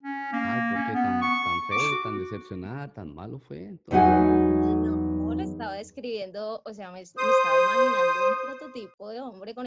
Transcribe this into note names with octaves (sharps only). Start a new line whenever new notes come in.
C#4
A#3
C#4
B3
C#6
D6
F#4
E2 F#3 D#4 F#4 F#5 G#5
C5 D#6